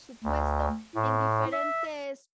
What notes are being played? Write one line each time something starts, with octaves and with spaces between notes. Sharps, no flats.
D2
A2
E5